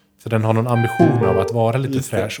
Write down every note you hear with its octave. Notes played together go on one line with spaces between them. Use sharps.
G5
A#2 D3 C4 E4 F#4
G4 A4 A#4